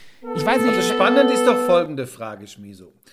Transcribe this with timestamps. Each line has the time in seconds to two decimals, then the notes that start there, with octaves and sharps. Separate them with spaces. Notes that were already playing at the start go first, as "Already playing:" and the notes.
0.24 B3 A4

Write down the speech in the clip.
ich weiß nicht. Also spannend ist doch folgende Frage, Schmiso.